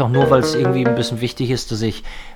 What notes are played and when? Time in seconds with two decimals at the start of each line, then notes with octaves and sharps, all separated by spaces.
0.14 B4
0.21 D#2 A#4
0.43 D#3
0.54 A#4
0.65 F#3
0.85 A#3 D5